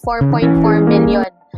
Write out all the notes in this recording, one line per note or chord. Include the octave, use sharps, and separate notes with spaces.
C#3
D#3
E3 C#4
G#4
A#3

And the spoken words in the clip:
4.4 million